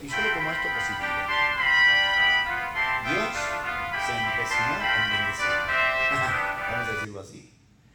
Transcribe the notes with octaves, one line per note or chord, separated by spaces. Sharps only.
A3 C4 F4 G5 B5
C4 F4 G5 B5
B3 F4
G3 D4 G4
G3 D4 G4 A5 C6
C4 F4 G5 B5
G3 D4 F4
B3 E4 G4
B3 F4
C4 E4 G4 A5 C6
B3 F4 E5 G5
A3 D4 F4
B3 F4
A3 E4 G4 G5 B5
C4 E4 G4
G3 B3 F4 A5 C6
A3 C4 F4 G5 B5
C4 E4 G4
G3 B3 D4 F4 B4 D5
G3 C4 G4 C5 E5
C4 G4
B3 D4 G4
G3 B3 E4 G4 B4 D5